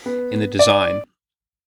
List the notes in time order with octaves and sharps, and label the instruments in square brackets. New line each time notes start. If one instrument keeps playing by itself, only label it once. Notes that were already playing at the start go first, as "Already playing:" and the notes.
[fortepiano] B3
D5